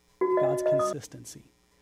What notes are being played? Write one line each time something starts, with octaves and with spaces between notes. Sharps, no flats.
F#4
D#5
D#5
D#6